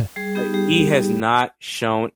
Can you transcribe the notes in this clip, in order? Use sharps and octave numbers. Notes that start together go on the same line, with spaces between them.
G3 G#4
B3 D#4 G4
G3 G4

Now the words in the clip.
I- he has not shown.